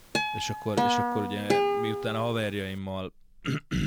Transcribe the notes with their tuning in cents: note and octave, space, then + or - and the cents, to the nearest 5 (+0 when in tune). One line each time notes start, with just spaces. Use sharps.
G#5 +40
B3 -40
G#4 -45